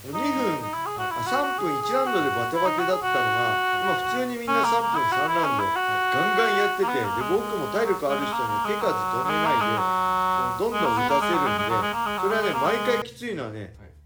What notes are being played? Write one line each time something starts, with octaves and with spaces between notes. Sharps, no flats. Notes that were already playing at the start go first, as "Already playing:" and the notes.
D#4
D#4
E4
G#4
F#4
E4
F#4
F#4
G#4
G#4
F#4
E4
D#4
F#4
G#4
F#4
C#4
A#3
A#3
E4
F#4
E4
C#4
E4
F#4
A#3
B3
A#3
G#3
G#3
F#3
G#3
G#3
A#3
A#3
G#3
F#3
F#3
G#3
A#3
G#3
F#3
G#3
A#3
B3
A#3
G#3
F#3
G#3
G#3
F#3
G#3
A#3
G#3
F#3
G#3
G#3
A#3
G#3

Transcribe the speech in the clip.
もう2分はい。あ3分1ラウンドでバテバテだったのが、い今普通にみんな3分3ラウンドはい。ガンガンやっててで僕も体力ある人には手数止めないで、はい。もうどんどん打たせるんでそれはね毎回きついのはねはい。